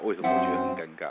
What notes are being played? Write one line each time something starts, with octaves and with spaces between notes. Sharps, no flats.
F#2 C4 C5 E5 F#5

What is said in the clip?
为什么会觉得很尴尬？